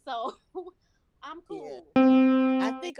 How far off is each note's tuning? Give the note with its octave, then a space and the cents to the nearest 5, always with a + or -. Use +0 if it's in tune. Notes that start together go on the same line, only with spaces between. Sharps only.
C4 -5